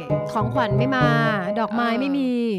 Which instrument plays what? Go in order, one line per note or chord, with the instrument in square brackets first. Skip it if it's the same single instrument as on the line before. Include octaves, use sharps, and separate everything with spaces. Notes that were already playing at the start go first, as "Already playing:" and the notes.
Already playing: [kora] B3
[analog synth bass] D3 [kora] G#3
[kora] F4
[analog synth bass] B2
[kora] G#3
[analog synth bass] C3
[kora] G#3
[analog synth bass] D3 [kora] G#3
[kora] G#3
G#3